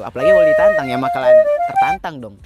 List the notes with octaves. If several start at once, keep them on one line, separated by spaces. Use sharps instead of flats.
D#5
F5
F5
D#5
D5
F5
G5